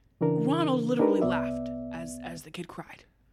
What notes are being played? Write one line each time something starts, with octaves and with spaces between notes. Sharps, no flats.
C#3 E3 D4 A#4
D4 D#4 G4 A#4 B4
C2 B3 D5 E5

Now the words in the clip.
Ronald literally laughed as as the kid cried.